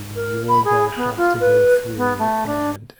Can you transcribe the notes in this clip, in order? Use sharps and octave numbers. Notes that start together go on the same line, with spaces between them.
A#4
B5
G#4
B3
F4
B4
B3
A3
D4